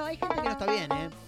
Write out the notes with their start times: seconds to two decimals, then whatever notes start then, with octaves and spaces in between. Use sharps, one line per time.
0.22 F#4
0.30 E4
0.38 D#4
0.46 C#4
0.68 C#4
0.91 C#4